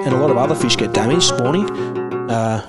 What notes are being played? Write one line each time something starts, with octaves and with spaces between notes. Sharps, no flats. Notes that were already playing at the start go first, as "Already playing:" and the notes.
Already playing: G3
A#2
G3
A#2
A#2
A#2
G3
B2
C#4
G#3
B2
B2
B2
B2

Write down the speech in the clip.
and a lot of other fish get damaged spawning. Uh,